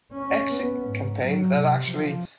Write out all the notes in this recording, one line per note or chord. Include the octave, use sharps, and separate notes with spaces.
C#4
B3
G#2
F#3
C3
F3